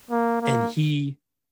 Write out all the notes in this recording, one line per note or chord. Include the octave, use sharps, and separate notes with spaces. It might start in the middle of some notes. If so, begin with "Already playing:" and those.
A#3
A#3